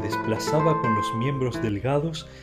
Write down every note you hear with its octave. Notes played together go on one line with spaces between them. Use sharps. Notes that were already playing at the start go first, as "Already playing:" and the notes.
Already playing: A2 F3 A3
B4
B4
B4
A4
C5
C5
E3